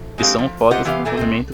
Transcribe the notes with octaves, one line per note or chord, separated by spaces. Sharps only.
G#3 C4 D#4 G4 F5
F3
F4 G4 B4 C5 D#5 F#5
C3 E3 B3 G4 A#4 F5
A#2 E3 A3 G#5
G#3 C4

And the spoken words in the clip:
que são fodas pro movimento